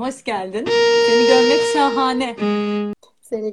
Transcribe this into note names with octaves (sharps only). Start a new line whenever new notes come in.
A#4
G#3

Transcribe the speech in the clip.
hoş geldin. Seni görmek şahane. Seni